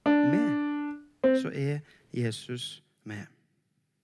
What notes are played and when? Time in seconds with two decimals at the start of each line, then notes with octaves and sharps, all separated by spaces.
0.06 D4
1.24 C4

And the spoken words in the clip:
med. Så er Jesus med.